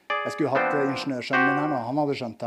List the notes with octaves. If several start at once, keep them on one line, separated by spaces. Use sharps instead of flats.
G#4 D5
F3 B3 C4 D4 C5
F#4 G4 C5